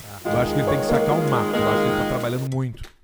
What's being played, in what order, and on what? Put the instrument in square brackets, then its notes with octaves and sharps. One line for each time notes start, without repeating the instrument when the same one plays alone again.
[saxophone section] D#3 G#3 [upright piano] F4
[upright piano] G#4
C#5
A#3
F4
G#4
[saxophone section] D#3 G#3 [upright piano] A#3
[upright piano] F4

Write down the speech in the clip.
Eu acho que ele tem que se acalmar. Eu acho que ele tá trabalhando muito.